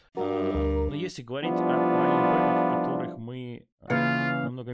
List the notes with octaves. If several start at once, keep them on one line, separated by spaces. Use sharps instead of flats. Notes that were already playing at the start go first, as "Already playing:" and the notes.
G2 F#4 A#4
D2 A#4
F3 G3 B3 D4 E4 F4
C#3 E3 A#3 F4 F5